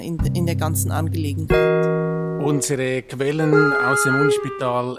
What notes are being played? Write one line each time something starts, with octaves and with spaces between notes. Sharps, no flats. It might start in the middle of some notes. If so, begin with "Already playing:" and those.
G2 C3
E3 C#4 F#4 A#4 D#5
B4
G#4 F6
G4